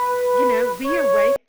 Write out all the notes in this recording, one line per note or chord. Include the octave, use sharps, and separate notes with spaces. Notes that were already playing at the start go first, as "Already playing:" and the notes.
Already playing: B4
C#5